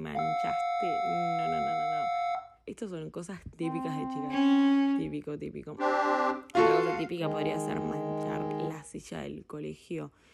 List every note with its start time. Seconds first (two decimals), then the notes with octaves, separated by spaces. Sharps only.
0.15 F5 F#5 E6
3.61 C4
4.30 C#4
5.79 C4 D4 G4
6.55 F4 F#4 A4 F5
7.20 D#3 G#3